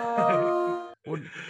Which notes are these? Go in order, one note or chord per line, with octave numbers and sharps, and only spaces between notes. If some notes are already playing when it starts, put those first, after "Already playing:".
Already playing: A#3
D#5
F4